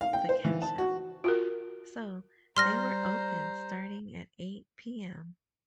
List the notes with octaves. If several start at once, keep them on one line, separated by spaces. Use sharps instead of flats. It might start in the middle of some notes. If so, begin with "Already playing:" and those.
F5
G5
C5
E3
A5
F#4
F4 F#4 A#4
G3 C5 A#5 C6 F6 A#6